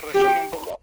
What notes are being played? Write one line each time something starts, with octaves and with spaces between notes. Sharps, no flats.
G4